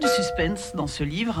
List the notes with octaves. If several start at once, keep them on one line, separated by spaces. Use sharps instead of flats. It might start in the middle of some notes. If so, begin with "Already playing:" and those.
B4 F5